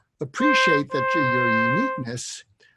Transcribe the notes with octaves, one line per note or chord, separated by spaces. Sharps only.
C5
C5